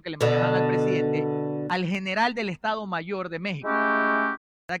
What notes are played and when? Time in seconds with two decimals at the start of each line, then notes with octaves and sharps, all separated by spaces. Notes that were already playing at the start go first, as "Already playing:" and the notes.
0.21 B2 D3
3.64 G#3 A3 C#4 E4 F#4 G4